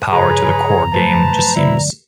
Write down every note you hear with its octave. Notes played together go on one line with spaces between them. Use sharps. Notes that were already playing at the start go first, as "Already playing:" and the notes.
G2 C#3 F3 G#4 B4 C#5 A#5 B5
F3 F#3 A3 B4 C5 A5
D3 E4 D5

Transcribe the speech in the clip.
power to the core game just seems